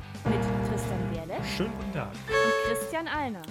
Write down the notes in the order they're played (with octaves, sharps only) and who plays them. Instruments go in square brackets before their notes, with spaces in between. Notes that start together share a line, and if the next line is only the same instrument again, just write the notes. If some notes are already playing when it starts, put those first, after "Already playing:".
[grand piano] D#1 C2 A#3
C2
[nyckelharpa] A4 C#5 [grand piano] A6